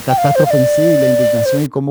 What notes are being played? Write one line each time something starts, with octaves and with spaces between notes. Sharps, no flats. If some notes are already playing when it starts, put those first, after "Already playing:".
G5
F5
C5
F5
D5
C5